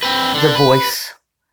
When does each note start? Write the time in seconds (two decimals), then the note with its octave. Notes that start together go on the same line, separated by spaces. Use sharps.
0.03 C4 B4
0.34 D3 D4
0.55 B4